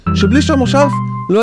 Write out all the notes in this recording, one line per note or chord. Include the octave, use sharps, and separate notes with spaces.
F2 E3 G3 E6
F6
G6
B2 G3
B5
C6